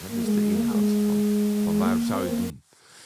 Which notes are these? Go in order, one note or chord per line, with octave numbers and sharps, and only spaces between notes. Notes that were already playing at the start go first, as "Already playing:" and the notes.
A#3
G#3
A#3
G#3
G#3
G#3
A#3
C4
A#3